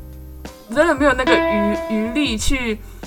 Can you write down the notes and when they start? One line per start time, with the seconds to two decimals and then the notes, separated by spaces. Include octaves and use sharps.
1.27 E4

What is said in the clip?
真的没有那个余余力去